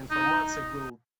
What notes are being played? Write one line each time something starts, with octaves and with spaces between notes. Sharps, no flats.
D#4